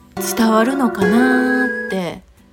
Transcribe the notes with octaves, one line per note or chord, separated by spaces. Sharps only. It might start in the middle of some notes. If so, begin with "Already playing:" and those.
G3 F4 F#4
A3 G#4 B4 G#6